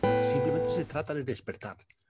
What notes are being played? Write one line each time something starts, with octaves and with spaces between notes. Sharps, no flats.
A2 B3 B4 G5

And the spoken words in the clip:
Simplemente se trata de despertar.